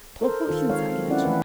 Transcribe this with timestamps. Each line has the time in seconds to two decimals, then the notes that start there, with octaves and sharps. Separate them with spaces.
0.21 A4 A#4 C5
0.47 D#3 F4 A4
0.69 G#3 C4 F4 C#5 F5
0.92 F#3 C4
1.09 C4 C#4 E4 D5 F#5
1.24 E3 A3 B4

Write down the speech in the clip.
тунхаглан зарлаж